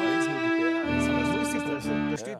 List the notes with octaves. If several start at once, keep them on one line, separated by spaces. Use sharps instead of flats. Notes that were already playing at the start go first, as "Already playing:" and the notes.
Already playing: E4 G4
E4
E2 B2 A3 D4
D2 D3 A3 D4